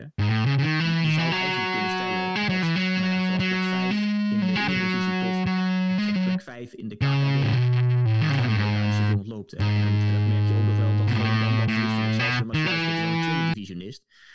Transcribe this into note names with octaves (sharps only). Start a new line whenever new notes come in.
G#2
A2
C#3
C#3
D#3
E3
D#3
E3
F#3
G#3
F#3
E3
F#3
F#3
G#3
F#3
G#3
F#3
F#3
G#3
F#3
C#3
A2
B2
A2
D#3
C#3
B2
A2
G#2
G#2
B2
A2
A2
B2
D#3
F#3
E3